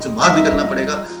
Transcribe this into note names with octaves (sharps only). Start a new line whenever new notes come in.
G3 D#5 E5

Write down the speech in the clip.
से बाहर निकलना पड़ेगा।